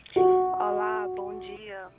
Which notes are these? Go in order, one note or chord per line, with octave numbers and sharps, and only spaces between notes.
F#4